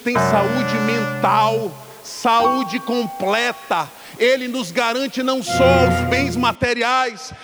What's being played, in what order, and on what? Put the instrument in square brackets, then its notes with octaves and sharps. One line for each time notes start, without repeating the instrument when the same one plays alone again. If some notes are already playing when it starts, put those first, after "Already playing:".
[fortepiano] F#2 [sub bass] C3 [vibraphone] G#3 C#5 F#5 [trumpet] D4
[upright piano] G5 C#6
[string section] F2 B2 F3 [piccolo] F5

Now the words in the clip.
tem saúde mental, saúde completa. Ele nos garante não só os bens materiais,